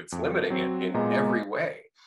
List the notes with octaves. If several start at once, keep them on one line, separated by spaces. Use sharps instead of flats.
F2
F#3 C4
A#2 G#3 B3 A#5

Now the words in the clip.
It's limiting it in every way.